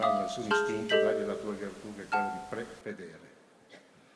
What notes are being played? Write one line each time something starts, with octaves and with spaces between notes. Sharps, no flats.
E5 F5 D6 D#6
G#4 A5 C6 F6 G6
G4 A4 D#5 G6 B6 F#7
F#5 A5 F6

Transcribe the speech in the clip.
hanno nessun istinto, dagli la tua virtù che è quella di prevedere.